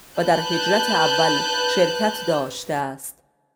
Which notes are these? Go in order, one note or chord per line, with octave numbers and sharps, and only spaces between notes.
B4 A5 F#6 G6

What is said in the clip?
و در هجرت اول شرکت داشته است.